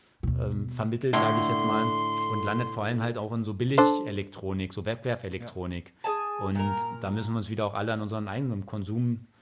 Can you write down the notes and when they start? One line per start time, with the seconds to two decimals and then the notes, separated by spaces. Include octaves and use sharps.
0.23 D#2 B2
1.13 A2 D3 C6
3.78 D4 A4 C5
6.04 G#4 A4 G#5 A5
6.55 A#2 A#4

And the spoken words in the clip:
ähm, vermittelt, sage ich jetzt mal, und landet vor allem halt auch in so Billig-Elektronik, so Wegwerfelektronik. Ja. Und da müssen wir uns wieder auch alle an unseren eigenen Konsum